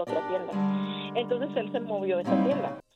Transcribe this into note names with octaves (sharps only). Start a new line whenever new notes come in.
D4 G4 A#4 D5
D3 G3 G#3 A#4
F#3 G3 A#3 C4 D#4 E4
C#3